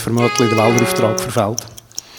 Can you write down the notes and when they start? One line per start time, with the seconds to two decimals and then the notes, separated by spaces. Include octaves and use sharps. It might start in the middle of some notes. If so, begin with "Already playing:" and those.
0.19 G#4
0.67 F#3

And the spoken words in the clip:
vermutlich den Wählerauftrag verfehlt.